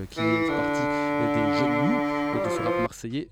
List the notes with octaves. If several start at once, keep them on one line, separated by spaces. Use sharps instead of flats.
E3
D3
G3
F3
E3
F3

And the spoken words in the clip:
qui fait partie des jeunes loups de ce rap marseillais.